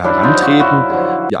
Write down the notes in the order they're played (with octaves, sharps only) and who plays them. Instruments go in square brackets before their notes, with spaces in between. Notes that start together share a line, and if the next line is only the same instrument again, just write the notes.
[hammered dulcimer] F#2 D4 E4
D#4 F4
D3 F3
F#4
F4
F#2 E4 F#4
D3 F3